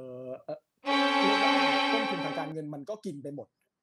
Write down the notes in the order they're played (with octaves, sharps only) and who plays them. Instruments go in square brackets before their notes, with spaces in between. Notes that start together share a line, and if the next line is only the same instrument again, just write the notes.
[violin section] C4 C#4 A4 G5